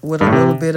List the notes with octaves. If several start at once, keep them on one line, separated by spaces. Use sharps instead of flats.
G2
A2
C3